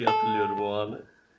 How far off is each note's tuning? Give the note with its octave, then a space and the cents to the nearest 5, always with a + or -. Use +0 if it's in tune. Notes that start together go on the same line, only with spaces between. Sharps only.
A4 -20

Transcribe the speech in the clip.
iyi hatırlıyorum o anı.